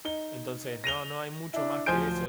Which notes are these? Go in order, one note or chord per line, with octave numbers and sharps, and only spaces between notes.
D#4 G7
A#6 D#7 F7 G7
D4 E4
D1 F3 C5 G#5 G6 D7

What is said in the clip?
Entonces, no, no hay mucho más que eso.